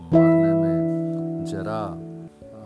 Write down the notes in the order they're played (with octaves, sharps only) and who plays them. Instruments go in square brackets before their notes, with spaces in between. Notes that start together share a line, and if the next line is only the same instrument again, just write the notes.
[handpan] E3 E4 E5